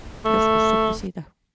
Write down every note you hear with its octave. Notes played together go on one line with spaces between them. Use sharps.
A3